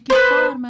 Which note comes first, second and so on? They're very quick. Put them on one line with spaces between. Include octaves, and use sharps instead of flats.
C5 B3 B4